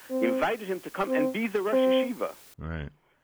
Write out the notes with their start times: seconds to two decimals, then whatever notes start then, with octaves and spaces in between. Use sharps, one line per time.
0.11 C4
1.08 C4
1.73 C4